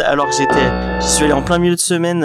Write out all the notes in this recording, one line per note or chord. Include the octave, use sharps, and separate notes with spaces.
D2 A4 A5
B1
E2 A5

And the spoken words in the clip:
alors que j'étais, j'y suis allé en plein milieu de semaine.